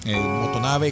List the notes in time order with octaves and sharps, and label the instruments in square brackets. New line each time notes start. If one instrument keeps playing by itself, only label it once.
[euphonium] C#3 [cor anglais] F#4 [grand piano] D7